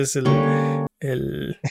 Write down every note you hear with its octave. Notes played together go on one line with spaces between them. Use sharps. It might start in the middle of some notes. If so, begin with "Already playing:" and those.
D3 G3 A#3 C#4 C#5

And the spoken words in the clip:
es el. El,